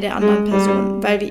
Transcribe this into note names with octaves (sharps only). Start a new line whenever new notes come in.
G#3
G3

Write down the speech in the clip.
der anderen Person, weil wir